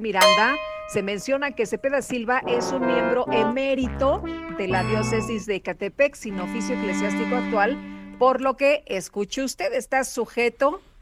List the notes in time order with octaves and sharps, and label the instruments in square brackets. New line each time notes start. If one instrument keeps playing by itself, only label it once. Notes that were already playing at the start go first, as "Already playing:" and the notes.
[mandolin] D#5 C6
[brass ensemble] A1 F2 B2 D3 F#3
B1 E3 F4 A#4 C5
C3 G#3 C4 D4
[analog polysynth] C#2
E4
B1 B2 A3 C#6 E7
[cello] G3 D4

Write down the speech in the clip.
Miranda, se menciona que Cepeda Silva es un miembro emérito de la diócesis de Catepec sin oficio eclesiástico actual, por lo que, escuche usted, está sujeto